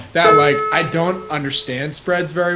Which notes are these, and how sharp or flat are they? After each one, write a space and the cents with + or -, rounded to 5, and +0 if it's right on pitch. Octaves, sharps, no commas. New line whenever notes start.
A4 -35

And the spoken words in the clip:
that like I don't understand spreads very